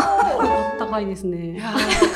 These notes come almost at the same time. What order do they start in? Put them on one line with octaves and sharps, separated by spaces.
A4 A5 C#5